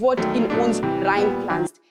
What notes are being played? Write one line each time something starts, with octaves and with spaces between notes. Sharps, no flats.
E1 D#2 D#3 F#3 A3
B2 F#3 A3 D4
C3 E3 G3
A#2 G3 B3
D#3 F#3